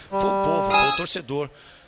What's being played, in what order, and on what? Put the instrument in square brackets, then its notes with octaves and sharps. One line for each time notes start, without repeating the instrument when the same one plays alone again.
[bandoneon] G3
[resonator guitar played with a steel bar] F5 G#5 [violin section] D#6 E6 G#6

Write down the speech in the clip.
foi o povo, foi o torcedor.